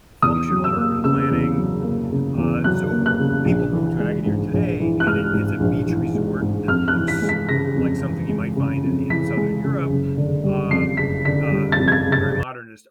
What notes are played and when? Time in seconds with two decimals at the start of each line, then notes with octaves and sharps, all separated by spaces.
0.22 E2 D#6
0.50 F#3
0.64 E6
0.76 A#3
1.04 C#3 E6
1.31 E2
1.57 F#3
1.84 A#3
2.12 C#3
2.38 E2
2.64 F#3 F#6
2.91 A#3
3.06 F#6
3.19 C#3
3.45 A#1
3.72 E3
3.99 G#3
4.26 G#2
4.54 A#1
4.80 E3
5.00 F#6
5.07 G#3 F6
5.34 G#2
5.60 A#1
5.87 E3
6.14 G#3
6.41 G#2
6.68 F2 F6
6.88 F#6
6.95 E3
7.08 B6
7.22 G#3
7.29 B6
7.49 C#3 A#6
7.76 F2
8.03 E3
8.29 G#3
8.56 C#3
8.83 F2
9.10 E3 B6
9.37 G#3
9.64 C#3
9.90 F#1
10.17 D3
10.44 G3
10.71 F2 C7
10.97 F#1 B6
11.25 D3 B6
11.51 G3
11.72 A6
11.78 F2
11.88 G#6
11.92 A6
12.06 F#1
12.12 A6